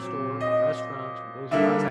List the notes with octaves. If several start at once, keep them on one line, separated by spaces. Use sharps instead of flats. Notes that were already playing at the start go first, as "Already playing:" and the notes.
Already playing: A#2 F#3 C4
D#5
D3 G3 A#3 D4 E5